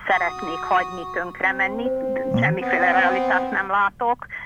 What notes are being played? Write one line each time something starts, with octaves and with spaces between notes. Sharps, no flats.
F#4 D#6
C4
C5
B3 C4